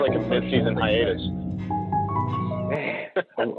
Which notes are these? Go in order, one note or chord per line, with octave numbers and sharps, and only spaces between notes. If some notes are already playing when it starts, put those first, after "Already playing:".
B1 C#5
F#3
B1
F2
F#3
F#1
G#1
D#3 G#5
G#1 G#5
C#6
B2 B5
C#6
F#3
D#5